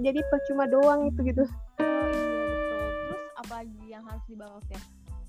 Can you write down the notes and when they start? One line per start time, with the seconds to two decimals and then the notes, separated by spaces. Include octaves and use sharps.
0.18 C#5
1.02 D#2
1.80 D#4 D5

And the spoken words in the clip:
jadi percuma doang itu gitu Oh iya betul. Terus apa lagi yang harus dibawa Fir?